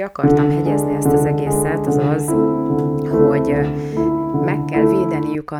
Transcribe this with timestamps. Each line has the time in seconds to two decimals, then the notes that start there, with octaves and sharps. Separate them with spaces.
0.24 D3
0.65 G#3 D4
1.05 D3
1.46 G#3 D4
1.88 D3
2.28 A3 C4 E4
2.70 D3
3.11 A3 C4 E4
3.52 D3
3.93 A3 E4
4.34 D3
4.74 A3 E4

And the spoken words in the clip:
akartam hegyezni ezt az egészet, az az, hogy meg kell védeniük